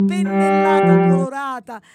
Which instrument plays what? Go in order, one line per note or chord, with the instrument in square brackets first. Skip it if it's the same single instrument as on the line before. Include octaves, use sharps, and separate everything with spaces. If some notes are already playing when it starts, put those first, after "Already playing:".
Already playing: [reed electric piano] G3
[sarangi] G3
[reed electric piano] F3